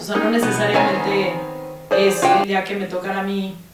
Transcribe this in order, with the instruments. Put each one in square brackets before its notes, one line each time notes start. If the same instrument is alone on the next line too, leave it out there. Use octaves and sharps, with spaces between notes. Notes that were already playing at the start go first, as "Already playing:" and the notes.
[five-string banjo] A#3 D#4 G#4
[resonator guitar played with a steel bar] B2 [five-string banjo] B3
[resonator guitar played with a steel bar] D#3 B3 C4 [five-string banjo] A4 C#5 G#5
[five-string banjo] G#4 C5 D5
[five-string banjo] E3 F#4 G5 [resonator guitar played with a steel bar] D4 F4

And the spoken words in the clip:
o sea, no necesariamente es el día que me tocara a mí